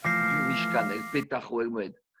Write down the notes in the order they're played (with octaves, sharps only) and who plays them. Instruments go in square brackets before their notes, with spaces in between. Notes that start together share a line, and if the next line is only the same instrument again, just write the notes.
[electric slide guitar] E3 F3 [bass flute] A3 [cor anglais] F5 [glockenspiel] D6 A#6 C7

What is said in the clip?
du Mishkan, El Pétar Oel Moed,